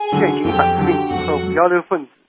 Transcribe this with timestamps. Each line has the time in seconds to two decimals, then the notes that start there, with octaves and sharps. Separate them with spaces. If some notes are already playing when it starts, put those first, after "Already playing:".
Already playing: G#4 G#5
0.12 D3 F#3
0.44 F2 G4 G5
0.77 D3 F#3 G4 G5
1.10 F2 F#4 F#5
1.43 F#3